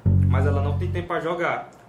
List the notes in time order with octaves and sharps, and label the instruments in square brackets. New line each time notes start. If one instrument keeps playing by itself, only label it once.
[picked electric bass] F#1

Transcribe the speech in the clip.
mas ela não tem tempo pra jogar.